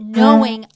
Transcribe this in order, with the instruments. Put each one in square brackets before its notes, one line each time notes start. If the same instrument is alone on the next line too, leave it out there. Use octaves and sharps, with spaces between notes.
[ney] A3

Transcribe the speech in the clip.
knowing